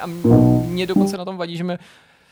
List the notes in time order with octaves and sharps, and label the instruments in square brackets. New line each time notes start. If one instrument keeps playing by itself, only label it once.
[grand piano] A#2
B1 B2
G3